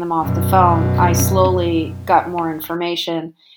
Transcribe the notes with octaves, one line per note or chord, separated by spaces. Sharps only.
F#2 B2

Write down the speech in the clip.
them off the phone, I slowly got more information.